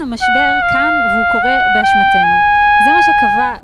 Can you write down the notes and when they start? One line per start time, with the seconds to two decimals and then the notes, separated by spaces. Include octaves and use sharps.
0.22 F#5
0.62 F5
1.43 F#5
1.83 G5
2.23 G#5